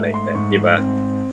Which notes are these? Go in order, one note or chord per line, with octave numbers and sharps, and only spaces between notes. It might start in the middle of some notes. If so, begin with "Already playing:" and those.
Already playing: G#2 A3
C6
G#2 C#6
C4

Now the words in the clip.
like that, di ba?